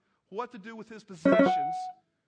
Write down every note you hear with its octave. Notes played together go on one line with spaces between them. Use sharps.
C#4
E5
C#4
F#5